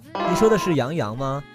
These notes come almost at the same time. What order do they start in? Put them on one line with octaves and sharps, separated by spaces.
G3 F4 E4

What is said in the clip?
你说的是杨洋吗？